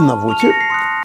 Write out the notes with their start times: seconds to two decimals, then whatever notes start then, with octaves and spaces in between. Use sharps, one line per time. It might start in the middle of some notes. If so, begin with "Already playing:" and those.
Already playing: A5 C#6 F6
0.29 A5 C#6 F6 F7
0.40 C#7
0.50 A#6
0.61 C7
0.70 C6 D#6 F#6 C#7